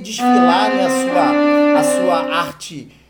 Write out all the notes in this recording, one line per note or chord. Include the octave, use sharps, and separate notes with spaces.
B3
C4
D4
C4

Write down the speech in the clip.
desfilar né, a, sua, a sua arte